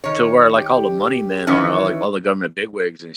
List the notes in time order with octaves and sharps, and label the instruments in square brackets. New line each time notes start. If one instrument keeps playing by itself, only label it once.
[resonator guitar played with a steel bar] D#3 C#5
[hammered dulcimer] G4
[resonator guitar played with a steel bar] D#3 E3 C#4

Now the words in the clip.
to where like all the money men are all like all the government bigwigs and